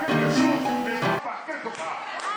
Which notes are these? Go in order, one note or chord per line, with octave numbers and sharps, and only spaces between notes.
D3 D#3 G3 A#3
C4 D#4 E4
B3 G#5
E3 F3 G3